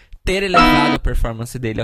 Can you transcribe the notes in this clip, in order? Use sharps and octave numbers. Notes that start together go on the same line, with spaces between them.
B3 D#4 E4 F5 E6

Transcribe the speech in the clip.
ter elevado a performance dele.